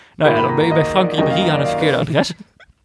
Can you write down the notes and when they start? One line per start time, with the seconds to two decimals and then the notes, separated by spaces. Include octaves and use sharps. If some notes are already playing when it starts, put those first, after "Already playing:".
0.25 G#2 D#3 A#3 F4 B5
0.36 B5
0.49 A#5
0.61 A#5
0.71 D#5
0.96 D5
1.18 F#2 D#3 A#3 D#5
1.30 F5
1.42 D#5
1.53 D5
1.65 F5
1.81 B4